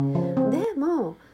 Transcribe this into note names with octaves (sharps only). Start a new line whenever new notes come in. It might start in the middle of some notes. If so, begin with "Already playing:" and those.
Already playing: C#3
F3
C4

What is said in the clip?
ら。でもやっ